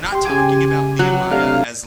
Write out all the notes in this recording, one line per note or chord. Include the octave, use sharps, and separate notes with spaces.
G4 C6
C#3 G4 G#5 D6
F#3 F#5
C3 A3 D4 F5